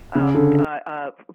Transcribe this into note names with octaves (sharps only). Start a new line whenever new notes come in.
C#3
D3